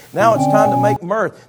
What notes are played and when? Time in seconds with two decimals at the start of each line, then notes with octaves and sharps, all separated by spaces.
0.20 B2 E4
0.36 D3 C4 C#4 D5 G5 G#5
0.65 B2 C#4 G#5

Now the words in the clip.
Now it's time to make mirth.